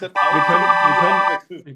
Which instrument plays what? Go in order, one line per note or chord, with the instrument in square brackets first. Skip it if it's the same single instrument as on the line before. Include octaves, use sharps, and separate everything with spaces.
[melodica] D5 G5 B5 [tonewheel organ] A5 D6